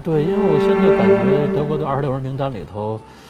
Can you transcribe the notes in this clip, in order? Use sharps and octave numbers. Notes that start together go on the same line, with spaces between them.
G3 A3